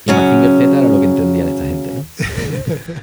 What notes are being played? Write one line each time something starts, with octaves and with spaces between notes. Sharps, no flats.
C#3 F#3 C#4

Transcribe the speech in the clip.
Y Mazinger Z era lo que entendían esta gente, ¿no?